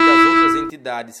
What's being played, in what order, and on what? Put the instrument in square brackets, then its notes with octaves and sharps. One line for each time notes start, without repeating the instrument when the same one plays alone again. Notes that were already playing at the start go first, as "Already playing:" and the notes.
Already playing: [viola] E4